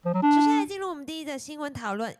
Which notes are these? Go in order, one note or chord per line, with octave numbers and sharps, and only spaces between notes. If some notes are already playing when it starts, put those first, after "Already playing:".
F3
F#3
D4